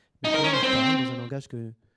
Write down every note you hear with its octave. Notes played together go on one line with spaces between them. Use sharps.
D#4
A#4
C#4
C5
C4